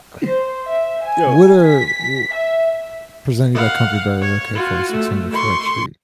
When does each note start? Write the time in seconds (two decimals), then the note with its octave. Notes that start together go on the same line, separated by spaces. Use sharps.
0.24 C5
0.65 E5
1.05 G#5
1.66 B6
2.34 E5
3.55 F5 F#5
4.21 C#5
4.55 F4 F#4
4.91 A3
5.33 C6 C#6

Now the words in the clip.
Yo, What are w- presented by Company Burger located 4600 Freret Street?